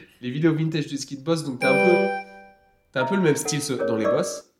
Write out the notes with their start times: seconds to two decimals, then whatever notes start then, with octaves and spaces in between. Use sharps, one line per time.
1.62 G3 B4 G5 D7
2.97 D#5 E5 A#5
3.45 A4 F#5
3.79 C#4 G#4 A#4 C#5
4.04 A#4 D5 D#5 C#6 D6 E6